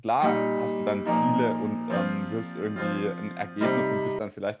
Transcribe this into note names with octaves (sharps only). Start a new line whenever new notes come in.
A#2 G3 D#4
A#2 F3 A#3 D#4
F3 C4 F4
F3 C4 F4
C3 G3 C4 D#4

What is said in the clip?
klar hast du dann Ziele und ähm, willst irgendwie ein Ergebnis und bist dann vielleicht